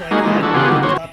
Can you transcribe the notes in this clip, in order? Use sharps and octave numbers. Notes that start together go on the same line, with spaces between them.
G3 G#3 A#3 D#4 F#4 G#4
E3 F3 G#3
E3 D4 F#4 A4
C#3 B3 F4 G4 G#4 F#5
D3 D#3 G3
F#4 C5 C#5